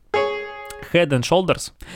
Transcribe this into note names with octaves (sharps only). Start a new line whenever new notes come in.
G#4 C#5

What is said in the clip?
Head and Shoulders